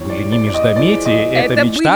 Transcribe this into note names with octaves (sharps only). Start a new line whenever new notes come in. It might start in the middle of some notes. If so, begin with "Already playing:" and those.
Already playing: A2 E3 G3 C#5
D5
D5
D5
D#5
A2 F3 G#3 D5
D#5
D5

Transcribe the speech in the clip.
были не междометие, это, Это мечта